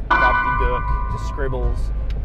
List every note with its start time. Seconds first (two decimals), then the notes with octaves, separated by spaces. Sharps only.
0.11 B5 C6 D6 F#6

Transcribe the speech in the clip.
gobbledygook, just scribbles.